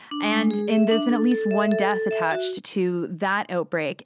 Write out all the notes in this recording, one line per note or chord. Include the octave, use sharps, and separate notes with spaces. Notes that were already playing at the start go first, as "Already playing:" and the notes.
D4
G#3
G#4
E5
D4
A4
A4
E5
A4
A4
E5
F#4